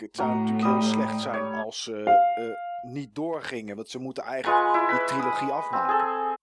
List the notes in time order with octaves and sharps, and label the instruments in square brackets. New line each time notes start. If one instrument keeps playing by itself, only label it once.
[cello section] A2 [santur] F#4 A#5
[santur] G3 D#6
C#5
[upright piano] F5
[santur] G#3 F4 B4 C#6
E4
B4 B5
D#6
C4
G#4 A4